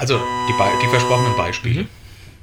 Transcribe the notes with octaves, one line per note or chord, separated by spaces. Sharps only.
B2 B5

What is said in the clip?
Also, die, die versprochenen Beispiele. Mhm.